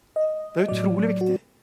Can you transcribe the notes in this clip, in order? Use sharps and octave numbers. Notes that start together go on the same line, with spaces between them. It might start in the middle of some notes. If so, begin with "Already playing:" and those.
D#5
A2 F#3 D5
F#4